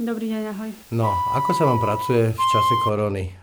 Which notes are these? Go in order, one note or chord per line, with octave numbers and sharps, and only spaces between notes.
B5
C6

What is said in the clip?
Dobrý deň, ahoj. No, ako sa vám pracuje v čase korony?